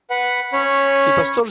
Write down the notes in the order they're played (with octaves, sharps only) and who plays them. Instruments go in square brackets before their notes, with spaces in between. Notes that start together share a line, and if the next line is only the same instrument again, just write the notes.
[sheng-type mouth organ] B4 F#5
C#4 C#5 B5